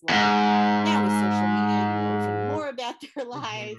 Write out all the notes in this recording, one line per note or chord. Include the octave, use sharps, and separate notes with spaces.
E2 G#2